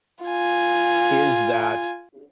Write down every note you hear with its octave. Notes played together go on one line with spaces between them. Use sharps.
F4 G#5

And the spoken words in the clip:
is that